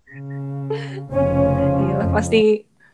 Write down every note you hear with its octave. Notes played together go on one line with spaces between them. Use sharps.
C#3
F1 C#3 F3 C#4
F2